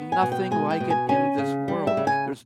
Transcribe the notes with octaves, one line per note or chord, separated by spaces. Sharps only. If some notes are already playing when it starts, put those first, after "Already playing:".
Already playing: B3
G#5
B2
G5
G#3 G#5
G5
B2
G#5
C#4 G#5
C#3
G3
E5
C#3
G#5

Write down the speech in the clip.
nothing like it in this world. There's